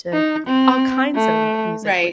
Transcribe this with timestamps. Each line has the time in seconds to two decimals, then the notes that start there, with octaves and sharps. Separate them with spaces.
0.12 D#4
0.47 C4
1.15 A3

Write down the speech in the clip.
to all kinds of music, right.